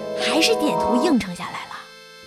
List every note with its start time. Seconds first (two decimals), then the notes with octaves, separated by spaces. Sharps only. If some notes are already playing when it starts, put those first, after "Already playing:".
Already playing: A2 E3 G#3
0.20 F#4
0.49 E4
0.62 D#4
0.77 A3
0.87 B3
0.96 G#3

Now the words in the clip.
还是点头应承下来了。